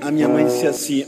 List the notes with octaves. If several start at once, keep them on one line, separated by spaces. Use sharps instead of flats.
B2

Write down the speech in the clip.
a minha mãe disse assim: